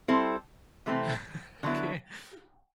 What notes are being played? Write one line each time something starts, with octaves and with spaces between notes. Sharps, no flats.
G3 C4 E4 A4 C5
C3 E3 A3 C4
D3 F#3 B3 E4